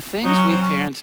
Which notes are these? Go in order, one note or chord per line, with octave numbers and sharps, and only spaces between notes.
F#3 D#4
C#4
C4
C#4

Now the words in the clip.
things we parents